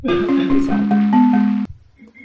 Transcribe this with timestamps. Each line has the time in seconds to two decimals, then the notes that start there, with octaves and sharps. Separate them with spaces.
0.08 F4
0.29 C#4
0.50 C#4
0.71 G#3
0.91 G#3
1.13 B3
1.33 G#3